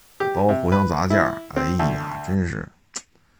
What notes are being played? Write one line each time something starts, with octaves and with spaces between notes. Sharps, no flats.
G4
C3
B4
E4
C4
D2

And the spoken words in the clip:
包括互相砸价，哎呀，真是，